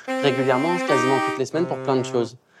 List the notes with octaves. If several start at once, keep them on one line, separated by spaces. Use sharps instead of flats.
C4
D#4 G4
C3